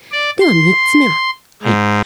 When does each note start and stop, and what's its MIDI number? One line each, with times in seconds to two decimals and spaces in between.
0.12 0.30 74
0.41 1.30 84
1.63 2.01 44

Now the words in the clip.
では3つ目は？はい。